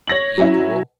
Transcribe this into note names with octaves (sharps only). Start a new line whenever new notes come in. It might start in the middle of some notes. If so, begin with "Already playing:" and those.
C#5 A#6 F#7
F#3 C#4 E4